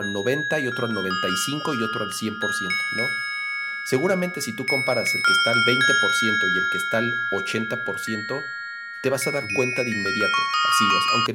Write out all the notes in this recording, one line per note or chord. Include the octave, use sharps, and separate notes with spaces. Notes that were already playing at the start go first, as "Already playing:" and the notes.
Already playing: G#6
F6
F6
F6
D#6
F6
G#6
C#7
C#7
C#7
C#7
F6
F6
G#6
A#6
C#7
D#7
C#7
A#6
F6
F6
C#6
D#6
D#6
C#6
D#6